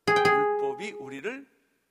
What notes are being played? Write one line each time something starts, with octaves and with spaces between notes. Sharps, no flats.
G#4
G5
G#4